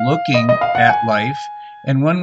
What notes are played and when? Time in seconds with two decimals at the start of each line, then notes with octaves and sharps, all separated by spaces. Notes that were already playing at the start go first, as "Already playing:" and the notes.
Already playing: F5
0.34 D#5
0.49 D#5
0.61 F5
0.75 F#5
0.89 G#5